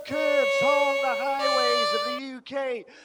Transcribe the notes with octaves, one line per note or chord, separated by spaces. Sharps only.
C#5
D5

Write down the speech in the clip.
curves haunt the highways of the UK,